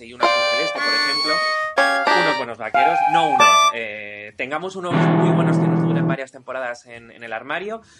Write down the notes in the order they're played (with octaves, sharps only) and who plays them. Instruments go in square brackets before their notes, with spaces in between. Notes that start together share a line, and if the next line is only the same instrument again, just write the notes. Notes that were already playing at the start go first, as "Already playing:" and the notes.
[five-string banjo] C5 F5 G5 [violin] D5
[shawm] D4 [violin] C#6 C#7
[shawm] D#5
[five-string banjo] C#4 G4 C#5 [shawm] F5 [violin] G#6
[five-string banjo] D4 G#4 [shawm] G4 [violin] D5 A#5
[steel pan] F5 [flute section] G5 G#5
[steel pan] D5 A5 [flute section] E5 [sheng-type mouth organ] D6
[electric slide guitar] B2 D3 E3 G3